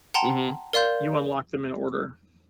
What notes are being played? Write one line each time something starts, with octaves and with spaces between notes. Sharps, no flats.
F#5 G5 A5 A#5 C6
A#4 D5 F5 C6 G6